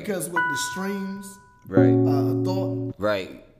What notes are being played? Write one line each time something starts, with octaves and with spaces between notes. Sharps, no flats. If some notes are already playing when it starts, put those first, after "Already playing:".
B5 F#6
A#2 C#4 F#4